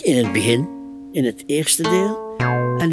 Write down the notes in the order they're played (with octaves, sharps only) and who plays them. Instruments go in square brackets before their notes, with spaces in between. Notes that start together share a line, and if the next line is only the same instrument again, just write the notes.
[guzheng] A#3 C#4
[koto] A3
[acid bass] B2 [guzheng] F4 C5 C#5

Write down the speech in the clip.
in het begin, in het eerste deel, en